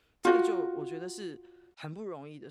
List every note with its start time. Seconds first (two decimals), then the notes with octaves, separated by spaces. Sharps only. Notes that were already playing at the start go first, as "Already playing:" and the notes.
0.25 F4 F#4